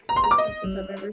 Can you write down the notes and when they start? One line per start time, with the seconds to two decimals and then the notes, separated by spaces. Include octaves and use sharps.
0.09 A#5
0.16 C6
0.24 A#5
0.31 D6
0.38 D#5